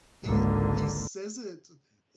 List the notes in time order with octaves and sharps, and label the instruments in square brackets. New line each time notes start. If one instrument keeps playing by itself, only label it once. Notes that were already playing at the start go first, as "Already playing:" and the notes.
[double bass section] G#1 C#2 G#2 D3 A#3